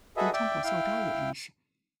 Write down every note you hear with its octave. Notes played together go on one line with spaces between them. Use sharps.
F#4 G#4 A4 B4 D#5 E5
D5 E5 G5
E4 F5 G5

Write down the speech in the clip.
跟冲浦秀昭也认识，